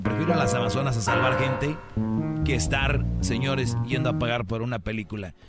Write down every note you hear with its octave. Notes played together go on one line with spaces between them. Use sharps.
G#2
F#3 B4 F5
F#1 G2 C5 A#5 E6 F6
A2
D#3
D#2
G#1
A#1
F#2
A#2
D#3